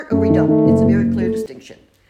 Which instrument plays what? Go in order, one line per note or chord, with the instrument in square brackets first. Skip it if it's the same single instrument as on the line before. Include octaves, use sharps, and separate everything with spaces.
[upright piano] F#2 [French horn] A3
[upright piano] D#3
[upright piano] D#3 [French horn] A3
[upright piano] F#1
F#1
F#1
A3